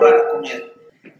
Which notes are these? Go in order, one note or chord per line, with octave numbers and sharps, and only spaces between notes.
A#4